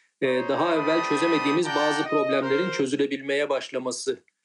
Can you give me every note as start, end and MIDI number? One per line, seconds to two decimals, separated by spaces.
0.24 0.71 63
0.24 0.71 72
0.24 0.71 73
0.75 1.58 57
0.75 1.58 62
0.75 1.58 67
0.75 1.58 72
0.75 1.58 83
0.75 1.58 87
1.64 2.01 65
1.64 2.01 74
1.64 2.01 78
1.64 2.01 79
1.64 2.01 81
1.64 2.01 82
2.05 2.41 75
2.41 2.79 70
2.41 2.79 72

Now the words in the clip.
daha evvel çözemediğimiz bazı problemlerin çözülebilmeye başlaması